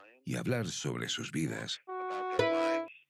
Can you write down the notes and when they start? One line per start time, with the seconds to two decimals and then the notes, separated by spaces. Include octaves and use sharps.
1.89 F#4
2.39 E4 B4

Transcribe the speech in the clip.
y hablar sobre sus vidas.